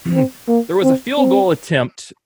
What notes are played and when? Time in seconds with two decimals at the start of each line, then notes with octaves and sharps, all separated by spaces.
0.13 C4
0.48 A#3
0.83 C4
1.18 C4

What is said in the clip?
there was a field goal attempt.